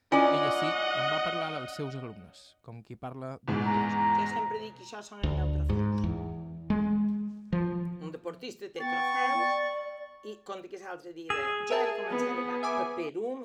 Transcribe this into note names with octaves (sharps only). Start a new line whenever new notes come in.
C#4 E4 F4 D5 D#5 F#5 G#5
E2 G#2
A#5
D2
G#2
E2
G#3
F3
B3 G5 C#6 A6
D5
G#4 E6
A#4 E5 A5
B3
E5 G#5 D6